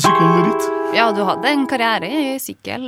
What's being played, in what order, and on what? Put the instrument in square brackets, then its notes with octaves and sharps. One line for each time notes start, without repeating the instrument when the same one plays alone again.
[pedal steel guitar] E4 G4 G#4 C6 C#6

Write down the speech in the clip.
sykle ritt. Ja, du hadde en karriere i sykkel,